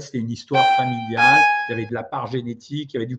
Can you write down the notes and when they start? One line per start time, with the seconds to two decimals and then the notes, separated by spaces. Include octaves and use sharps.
0.55 G5
1.18 G#5